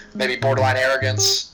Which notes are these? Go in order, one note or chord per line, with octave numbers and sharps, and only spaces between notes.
G#3
C7
A#2
G#2
D#5
E5
G#2
G4